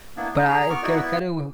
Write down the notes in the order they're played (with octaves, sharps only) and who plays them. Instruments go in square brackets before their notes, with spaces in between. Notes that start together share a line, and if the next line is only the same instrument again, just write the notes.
[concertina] A#3 B3 D4 E4
D#4
G#4 A#5
B3 C#6 D6 F6
D#4 E4 F#4 A#4 D5
B3 E4 B4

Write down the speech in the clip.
Pra, eu, quero, eu quero